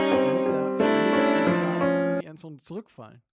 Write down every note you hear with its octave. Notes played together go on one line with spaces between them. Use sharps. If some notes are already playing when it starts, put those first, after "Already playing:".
Already playing: G3 C#4 D#4
C4
G3
A3 D4 E4
C#4
F3
C#4